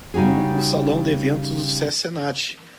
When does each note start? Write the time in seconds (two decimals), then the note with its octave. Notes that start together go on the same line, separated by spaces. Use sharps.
0.14 C#3 G3 D#4 F#4 G#4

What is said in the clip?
o, o salão de eventos do SESCENAT.